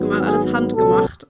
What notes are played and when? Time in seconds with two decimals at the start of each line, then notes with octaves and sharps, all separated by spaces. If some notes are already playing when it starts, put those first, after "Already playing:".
Already playing: G#1 G#2 F#3 B3
0.27 G#4
0.75 C#2 B2 F#3 A4